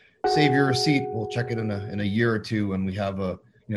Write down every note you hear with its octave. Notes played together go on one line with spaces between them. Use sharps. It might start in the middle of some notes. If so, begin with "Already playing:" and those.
F#4 G#4 F#5